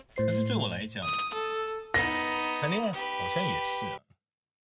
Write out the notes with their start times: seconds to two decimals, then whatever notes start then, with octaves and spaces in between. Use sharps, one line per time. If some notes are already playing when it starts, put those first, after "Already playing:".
0.16 A2 C5 C7
1.03 D#6
1.34 A4
1.94 B3 D#4 A#6
2.93 G4 B4